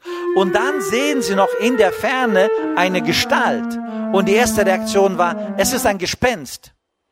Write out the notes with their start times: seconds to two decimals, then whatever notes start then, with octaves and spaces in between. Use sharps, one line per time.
0.06 F4
0.27 F4
0.47 F#4
0.69 G4
1.00 A#4
1.32 B4
1.53 A#4
1.74 A4
2.20 A#4
2.27 A4
2.58 D#4
2.74 D4
2.90 A#3
3.06 B3
3.22 A#3
3.85 A3
5.11 A#3
5.27 G#3
5.43 G3
5.59 B3
5.75 C4